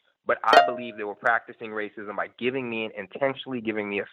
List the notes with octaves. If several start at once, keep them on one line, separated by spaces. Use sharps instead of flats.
D#5 F5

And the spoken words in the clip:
But I believe they were practicing racism by giving me, and intentionally giving me a